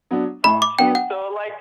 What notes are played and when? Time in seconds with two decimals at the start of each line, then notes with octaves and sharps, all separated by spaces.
0.11 F#3 B3 D4
0.44 A2 B5
0.62 D6
0.79 F#3 B3 D4 G5
0.95 F#5